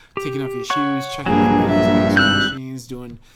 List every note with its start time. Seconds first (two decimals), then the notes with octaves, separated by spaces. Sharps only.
0.17 G4
0.70 C#5 F#5 C#6
1.26 A#1 G2 F#3 A#3 G#4
1.70 E5
2.17 G#1 G3 E6 F#6 G6